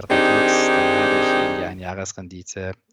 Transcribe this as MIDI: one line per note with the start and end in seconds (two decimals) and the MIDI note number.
0.10 1.69 51
0.10 1.69 60
0.10 1.69 62
0.10 1.69 63
0.10 1.69 67
0.10 1.69 68